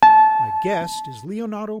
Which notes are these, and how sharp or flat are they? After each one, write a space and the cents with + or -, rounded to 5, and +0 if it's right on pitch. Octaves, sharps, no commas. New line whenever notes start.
A5 -20